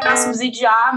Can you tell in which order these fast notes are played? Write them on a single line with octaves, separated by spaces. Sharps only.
D#5 A4 B3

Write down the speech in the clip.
para subsidiar